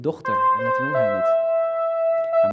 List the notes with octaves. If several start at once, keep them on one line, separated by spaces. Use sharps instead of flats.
C5
C5
E5
E5